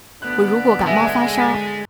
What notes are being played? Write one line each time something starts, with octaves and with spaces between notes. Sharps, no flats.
D3 B3 D5 F#6
G#3 E5 G#5
A6 B6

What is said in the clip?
我如果感冒发烧，